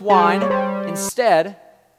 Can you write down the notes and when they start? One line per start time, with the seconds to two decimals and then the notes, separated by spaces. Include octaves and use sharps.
0.10 G3 G#4
0.42 C#5
0.50 G3 C5